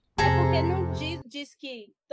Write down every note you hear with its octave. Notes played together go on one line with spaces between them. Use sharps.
F2 C3 G#4 A4 A#5